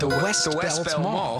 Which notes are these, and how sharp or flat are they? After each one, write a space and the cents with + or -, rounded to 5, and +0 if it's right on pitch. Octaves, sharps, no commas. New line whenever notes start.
F4 +0 B4 +0